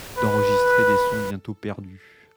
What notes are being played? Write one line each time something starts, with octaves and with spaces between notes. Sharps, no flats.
B4